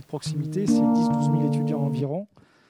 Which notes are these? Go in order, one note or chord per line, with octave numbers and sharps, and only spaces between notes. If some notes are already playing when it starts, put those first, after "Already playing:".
D#3
A#3 D4
D3